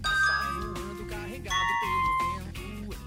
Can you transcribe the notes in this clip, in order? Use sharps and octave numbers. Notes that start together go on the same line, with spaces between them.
D#6 G6
D6 G#6
F4
A#5 C#6 A6 B6
C6